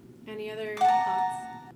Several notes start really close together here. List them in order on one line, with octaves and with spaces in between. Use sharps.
D6 F#5 A5 A#5